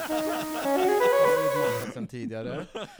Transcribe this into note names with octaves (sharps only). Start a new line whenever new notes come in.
D#4
C#4
F#4
G#4
B4
C#5
B4
C#5
C#5
B4